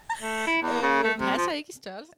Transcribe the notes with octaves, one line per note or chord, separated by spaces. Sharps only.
A3
E4
E2
C#3
A3
C3
F3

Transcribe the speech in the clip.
Den øhm, passer ikke i størrelse.